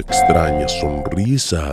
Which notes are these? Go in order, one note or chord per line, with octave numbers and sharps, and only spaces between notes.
F2 C4 F5 F#5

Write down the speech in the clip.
extraña sonrisa